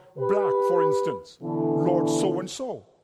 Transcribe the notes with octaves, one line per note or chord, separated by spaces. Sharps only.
G4 B4
B2 D3 E3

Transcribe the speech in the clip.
Black, for instance, Lord so and so.